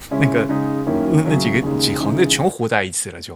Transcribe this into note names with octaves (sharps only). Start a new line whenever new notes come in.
C#3 G#3 C#4 E4
C#3 G#3 D#4
F#2 D#3 A#3 C#4 E4
C#3 F#3 C#4 E4
D#2 C#3 G#3 D#4
C#3 E3 G#3 D#4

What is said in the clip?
那个那那几个几横那全糊在一起了就。